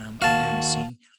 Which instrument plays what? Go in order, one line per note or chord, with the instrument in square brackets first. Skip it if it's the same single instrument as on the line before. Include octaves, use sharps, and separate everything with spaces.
[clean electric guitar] D#2 A#3 F#4 [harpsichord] F5 A5